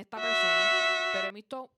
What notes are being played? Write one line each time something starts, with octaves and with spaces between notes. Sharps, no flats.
F#4 E5